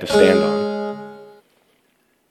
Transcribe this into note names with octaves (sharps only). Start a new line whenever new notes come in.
G#3 C#4